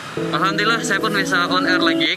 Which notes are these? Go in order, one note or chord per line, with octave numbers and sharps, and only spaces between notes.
E3
D#4
D#4
B3
B3
E3
C#4
F#3
C#4
E4
E4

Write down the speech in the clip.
Alhamdulillah saya pun bisa on air lagi.